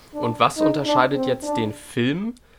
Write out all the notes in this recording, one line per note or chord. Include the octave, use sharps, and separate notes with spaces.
D4
D#4
D4
C4
D4